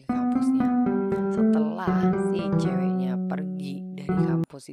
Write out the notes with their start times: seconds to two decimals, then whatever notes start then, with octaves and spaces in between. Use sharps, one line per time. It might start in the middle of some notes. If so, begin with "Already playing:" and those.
0.09 B3
0.35 C4
0.60 B3
0.86 G3
1.12 G3
1.37 A3
1.87 F#3
2.03 F#3
2.13 G3
2.39 G3
2.52 E3
2.65 F#3
4.09 F#3
4.17 E3